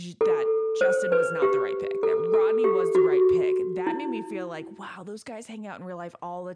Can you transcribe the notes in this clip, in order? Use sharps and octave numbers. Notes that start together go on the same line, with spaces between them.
A4
C5
B4
G4
A4
A4
G4
F#4
E4